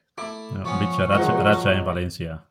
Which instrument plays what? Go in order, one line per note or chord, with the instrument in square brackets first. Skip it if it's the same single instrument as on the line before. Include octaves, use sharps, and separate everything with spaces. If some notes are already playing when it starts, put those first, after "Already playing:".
[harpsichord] A3 E4 [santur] D6
[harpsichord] F3 B3 C#4 [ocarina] C#6
[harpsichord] A#2 [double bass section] F3 F#3 G#3 [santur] D#5 F#5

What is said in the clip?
Ja, een beetje Raja, Raja in Valencia.